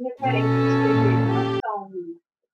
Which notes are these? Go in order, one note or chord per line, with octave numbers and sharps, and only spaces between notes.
B2 C#4 A4
A#2 E3
G4